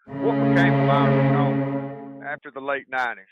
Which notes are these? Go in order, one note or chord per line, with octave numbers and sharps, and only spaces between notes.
C#3 A3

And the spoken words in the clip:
what became of Ira McCauley after the late nineties?